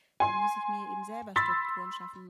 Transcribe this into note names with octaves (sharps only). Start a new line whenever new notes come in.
G#5 C6
B5 C6 E6 A6 B6